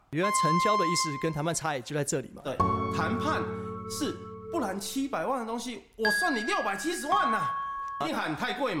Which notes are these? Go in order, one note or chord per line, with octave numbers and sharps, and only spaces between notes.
C6
F#2 A2 A4 C#6
G#6
C#6